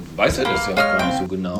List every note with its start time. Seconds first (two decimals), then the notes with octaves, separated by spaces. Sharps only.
0.45 A#3 B5
0.77 G#3 F4 C#5 D#5 D#6 F6
0.99 F#1 C4 F5 G5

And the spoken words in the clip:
weiß er das ja auch gar nicht so genau.